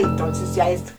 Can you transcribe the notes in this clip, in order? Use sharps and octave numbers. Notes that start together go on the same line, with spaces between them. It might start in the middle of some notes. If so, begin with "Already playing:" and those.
F1 E6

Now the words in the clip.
entonces ya es,